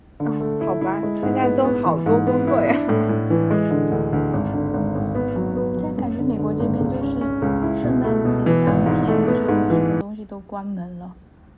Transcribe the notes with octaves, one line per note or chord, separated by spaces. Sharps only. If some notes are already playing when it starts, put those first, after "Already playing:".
D3
A3
E4
E4
G#3
G#2
B3
B3
E3
G#2
B3
E4
D4
A2
A2
E3
G#3
D3
D2
D2
G#1
D3
G#1
G#1
B3
F#3
B3
F#3
F#2
D3
D3
G#1
C#2
C#4
C#4
C#2
E4
B2
A3
B2
E3
G#1
G#2
A3
B3
G#2
E3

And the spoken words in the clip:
哦，好吧，大家都好多工作呀。是的。嗯，但感觉美国这边就是圣诞节当天就什么东西都关门了，